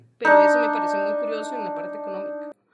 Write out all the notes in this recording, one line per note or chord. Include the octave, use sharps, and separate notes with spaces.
D4 D#4